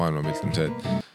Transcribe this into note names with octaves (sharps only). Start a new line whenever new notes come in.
D#4 E4 A#4 C5 D#5
A#2 G#3 E4
B2 A#3 B4
F#2 C3 F#3 G3 A3 D#4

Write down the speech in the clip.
maailmapilt on see, et